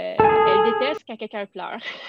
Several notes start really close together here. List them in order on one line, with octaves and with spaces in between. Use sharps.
A4 G#5 G#4